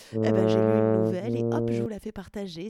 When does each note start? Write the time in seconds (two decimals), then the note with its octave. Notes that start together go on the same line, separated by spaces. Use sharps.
0.15 A2
1.20 A#2